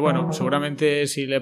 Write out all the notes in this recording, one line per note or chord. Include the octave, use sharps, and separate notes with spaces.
E3
F#3
D#3
F#3